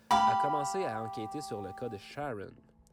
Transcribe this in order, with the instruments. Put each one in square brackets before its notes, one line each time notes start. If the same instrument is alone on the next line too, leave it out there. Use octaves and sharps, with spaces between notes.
[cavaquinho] G4 F5 [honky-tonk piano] B5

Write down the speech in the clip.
a commencé à enquêter sur le cas de Sharon.